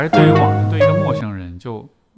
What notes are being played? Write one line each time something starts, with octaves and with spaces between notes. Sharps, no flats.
G#2 D#3 F5
F#4
C#5